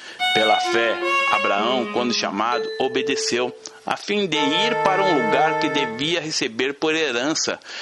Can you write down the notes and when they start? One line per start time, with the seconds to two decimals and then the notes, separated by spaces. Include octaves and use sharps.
0.20 F#5
0.65 F4
1.04 C#5
1.57 G#3
2.52 A4
4.33 D#3 A4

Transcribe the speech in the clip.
Pela fé, Abraão, quando chamado, obedeceu, a fim de ir para um lugar que devia receber por herança,